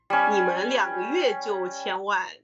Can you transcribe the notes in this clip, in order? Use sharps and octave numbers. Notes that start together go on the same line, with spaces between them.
G3 C#4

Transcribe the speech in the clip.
你们两个月就千万，